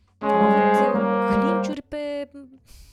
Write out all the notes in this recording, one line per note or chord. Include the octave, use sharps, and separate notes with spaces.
G#3 C#4
G3
C5
C#4
G3 A#3
C5
G3
C5